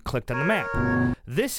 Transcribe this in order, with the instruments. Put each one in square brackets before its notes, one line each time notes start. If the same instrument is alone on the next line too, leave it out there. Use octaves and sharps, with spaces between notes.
[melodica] A#4 C#5
[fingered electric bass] G1 B2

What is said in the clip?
clicked on the map. This